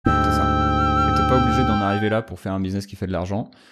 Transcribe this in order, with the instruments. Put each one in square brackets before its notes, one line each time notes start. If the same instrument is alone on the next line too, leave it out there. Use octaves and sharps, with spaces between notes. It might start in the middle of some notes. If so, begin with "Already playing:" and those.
[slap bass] D2 G#2 [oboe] G5 [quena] E6